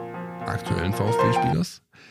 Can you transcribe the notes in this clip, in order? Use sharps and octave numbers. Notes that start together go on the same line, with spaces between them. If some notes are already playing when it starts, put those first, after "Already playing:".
Already playing: A#2 F3
F3
A#2
F3
A#2
A#4
F3 C5
G5